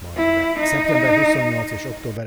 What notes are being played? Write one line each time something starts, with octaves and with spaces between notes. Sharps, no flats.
E4
D#4